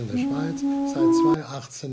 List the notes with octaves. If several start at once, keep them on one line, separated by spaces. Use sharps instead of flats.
B3
C#4
C#4
E4